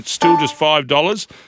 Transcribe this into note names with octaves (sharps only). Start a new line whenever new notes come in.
D4